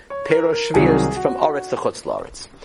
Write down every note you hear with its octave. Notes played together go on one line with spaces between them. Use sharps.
C#5
A#4
A#4
C2 C3 D#3 F#3 G#4
F#4